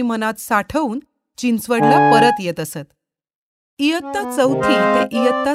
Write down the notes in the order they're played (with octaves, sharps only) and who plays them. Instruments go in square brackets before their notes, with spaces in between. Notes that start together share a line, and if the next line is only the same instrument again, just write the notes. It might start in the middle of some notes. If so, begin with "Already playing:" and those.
[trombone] D3 [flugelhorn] G#5
[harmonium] C#4
B3
C3 D#3
G#3 C4 C5 D#5 F5
C4 D5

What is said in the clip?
मनात साठवून चिंचवडला परत येत असत. इयत्ता चौथी ते इयत्ता